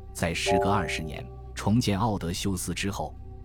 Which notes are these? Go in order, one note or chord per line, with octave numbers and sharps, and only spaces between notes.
G4 D5 F5 G#5